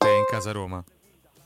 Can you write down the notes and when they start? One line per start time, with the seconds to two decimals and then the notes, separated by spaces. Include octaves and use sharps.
0.01 C5